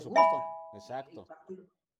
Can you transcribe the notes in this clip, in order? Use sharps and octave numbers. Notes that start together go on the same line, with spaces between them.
E5 G#5 B5